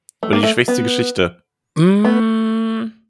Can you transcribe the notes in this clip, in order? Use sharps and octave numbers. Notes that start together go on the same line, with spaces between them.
A3
A#3
A3
B3
B3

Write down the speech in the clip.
Oder die schwächste Geschichte. Mm,